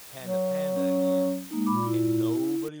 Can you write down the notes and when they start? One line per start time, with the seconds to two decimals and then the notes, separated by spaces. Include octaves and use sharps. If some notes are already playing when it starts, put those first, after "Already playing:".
0.21 F#3
0.76 C#4
1.51 G#3 A#3 D#4
1.66 A#2 B5 D6
1.86 E4